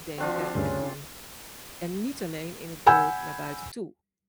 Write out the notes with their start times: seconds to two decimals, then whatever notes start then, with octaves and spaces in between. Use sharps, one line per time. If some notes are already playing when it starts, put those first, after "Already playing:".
0.18 F3 C4 D4 F4 F#4
0.55 D2 G2 C#3 C#4
2.86 F#5 G#5 B5 E6 G6